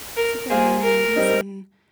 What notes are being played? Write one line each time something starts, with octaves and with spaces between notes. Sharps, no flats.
A#4
A#3 F4 G#4 C5
A#4
G3 C4 D#4